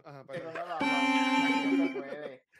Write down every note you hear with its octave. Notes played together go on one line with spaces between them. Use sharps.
C4 C#4 G5 A5